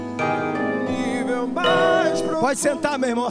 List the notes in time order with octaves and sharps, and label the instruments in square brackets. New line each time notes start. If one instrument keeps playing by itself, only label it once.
[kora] D#3 G4 G#4 [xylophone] D7
[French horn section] G#3 C4 [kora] D5
[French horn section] F2 C3 E3 [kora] F#3 D#5 [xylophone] B4 E5